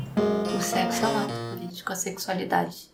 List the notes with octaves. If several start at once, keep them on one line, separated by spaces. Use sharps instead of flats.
F#2 G#3
F3 A#3
F2 A#3
C#3 G#3 C#4
A#2